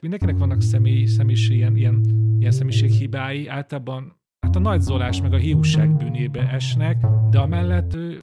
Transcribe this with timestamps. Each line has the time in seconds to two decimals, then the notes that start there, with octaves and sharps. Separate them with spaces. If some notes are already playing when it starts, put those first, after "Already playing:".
0.22 F#2
0.54 A2
2.49 C3
2.70 A2
4.43 F2
4.65 F#2
4.87 F#2
5.08 F#2
5.30 F2
5.51 D#3
5.74 D#3
5.95 C#3
6.38 C3
6.71 A#2
7.03 A2
7.36 F#2
7.69 F2